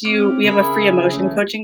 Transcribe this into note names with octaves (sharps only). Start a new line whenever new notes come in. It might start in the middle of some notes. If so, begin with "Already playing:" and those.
C4 C#4 D6
C#3 E4 G#4 A#4 E5 B5
E3 A3 C#4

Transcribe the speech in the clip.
you, we have a free emotion coaching